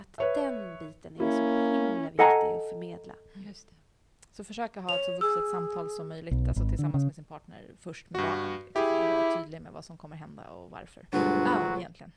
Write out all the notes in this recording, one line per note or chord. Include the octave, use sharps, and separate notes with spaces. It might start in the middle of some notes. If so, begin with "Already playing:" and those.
B4 C#5 E5
A#3 C#4 E4
A4 D#5 F#5 G#5 A#5
C#5 F7
G#4 E6
B1
G#1
D3
C#3
G2 F#4
E4 G4 G#4
D2 G2 B2 F#3 G#3 F4 F#4